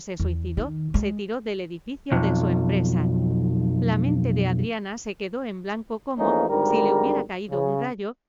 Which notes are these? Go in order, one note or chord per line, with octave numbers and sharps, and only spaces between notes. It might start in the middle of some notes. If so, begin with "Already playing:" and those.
E2
D#3
G#3
B1 F2
E2 F3 A3 A#3 C#4 D#4
G#1 G#2 D3 G3 A#4
C#3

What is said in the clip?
se suicidó, se tiró del edificio de su empresa. La mente de Adriana se quedó en blanco como, si le hubiera caído un rayo,